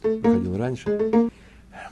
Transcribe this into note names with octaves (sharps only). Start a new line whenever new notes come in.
A3
A#3
G#3
A3
A#3